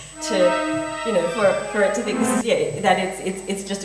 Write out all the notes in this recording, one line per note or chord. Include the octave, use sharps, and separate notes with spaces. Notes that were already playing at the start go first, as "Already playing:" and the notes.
D#4 E5
D#5 E5 A#5
D6 G6 E7
G#4
A3 B3 C4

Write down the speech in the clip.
to you know for, for it to think this is yeah that it's it's, it's just